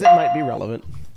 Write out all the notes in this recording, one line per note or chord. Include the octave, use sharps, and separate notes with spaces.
F5